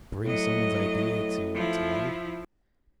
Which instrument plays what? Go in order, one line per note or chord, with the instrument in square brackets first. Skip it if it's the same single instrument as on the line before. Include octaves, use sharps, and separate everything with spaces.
[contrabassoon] A2 [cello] F#3 D#5
[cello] F3 E4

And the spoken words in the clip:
bring someone's idea to to life.